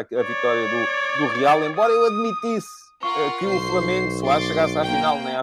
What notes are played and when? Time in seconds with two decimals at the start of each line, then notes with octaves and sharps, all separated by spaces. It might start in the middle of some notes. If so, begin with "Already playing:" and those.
0.20 C#5 D5
1.77 D#6
3.03 F4 A#4 F#5 C#6
3.46 B1 C5 C7
4.25 C6 D6 A6
4.83 A#3 G5